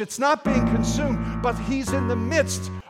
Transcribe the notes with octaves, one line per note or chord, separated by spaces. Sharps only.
A1 A#2
F#2